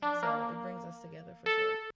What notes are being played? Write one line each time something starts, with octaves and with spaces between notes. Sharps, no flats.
D4
A#3
A4